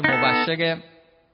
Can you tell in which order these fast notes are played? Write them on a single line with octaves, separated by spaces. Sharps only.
D#4 B3 A4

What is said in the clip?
مبشر